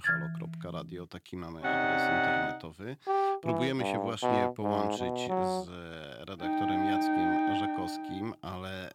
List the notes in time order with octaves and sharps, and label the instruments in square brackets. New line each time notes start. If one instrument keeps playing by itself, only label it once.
[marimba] E3 F6 G#6 A6
[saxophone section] C3 C#4 D#4 D5 F#5
[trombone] G4
E3
G2
B2
G#2
B2
F#3
[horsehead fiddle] D#4 G5